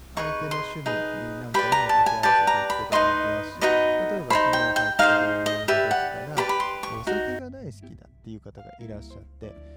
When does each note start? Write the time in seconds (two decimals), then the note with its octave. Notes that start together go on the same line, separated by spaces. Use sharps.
0.17 D#4 G#4 B4 C#6
0.51 C6
0.86 D#4 G#4 B4
1.54 G4 B4 D5 B5
1.72 A#5
1.89 A5
2.06 G#5
2.23 G4 B4 D5 A5
2.47 A#5
2.70 B5
2.92 D#4 F#4 B4 D#5 C6
3.61 D#4 F#4 B4 D#5
4.30 D#4 G#4 C5 B5
4.53 G5
4.76 G5
4.99 D#4 G#4 C5 F5
5.46 D#5
5.68 G4 B4 D5 E5
5.91 F#5
6.37 G4 B4 D5 B5
6.49 B5
6.60 C6
6.83 C#6
7.07 D#4 F#4